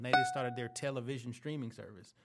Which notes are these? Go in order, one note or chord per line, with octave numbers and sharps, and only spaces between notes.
F#5